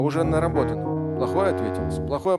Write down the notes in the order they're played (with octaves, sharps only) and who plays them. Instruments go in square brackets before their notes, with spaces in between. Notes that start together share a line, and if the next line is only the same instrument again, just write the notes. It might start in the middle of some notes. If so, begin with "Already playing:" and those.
Already playing: [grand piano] C#3
[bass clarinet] G#2
[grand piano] D#2
[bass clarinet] A#2
[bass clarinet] A#2 [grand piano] D#3
[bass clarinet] G#2
[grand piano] D#3
[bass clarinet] F#2
[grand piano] F#4
F#4
D#2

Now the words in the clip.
уже наработано. Плохое ответилось. Плохое